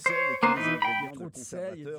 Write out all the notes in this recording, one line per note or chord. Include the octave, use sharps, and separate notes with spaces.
C5 C#5
A#3 B3 C5
E3 D#4 B4
G5 B5